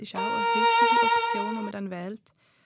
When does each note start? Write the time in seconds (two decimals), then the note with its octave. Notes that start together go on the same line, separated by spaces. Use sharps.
0.16 A#4